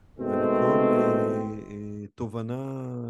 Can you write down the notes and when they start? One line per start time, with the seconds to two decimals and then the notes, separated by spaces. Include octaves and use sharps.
0.20 B2 D#3 G#3 A3 C4